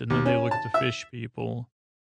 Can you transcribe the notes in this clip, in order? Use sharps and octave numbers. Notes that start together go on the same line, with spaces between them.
D#2
C#4
A5
E5